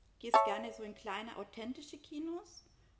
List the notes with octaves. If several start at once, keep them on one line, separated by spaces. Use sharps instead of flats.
C#5 E5 A5